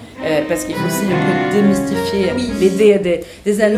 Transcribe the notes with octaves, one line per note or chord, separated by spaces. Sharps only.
C4 D#4
C3 E3 G3 B4
C3 D#3 G3 D4 F4 F#4
G#3 C#4
F#2 A#4
G#3 C#4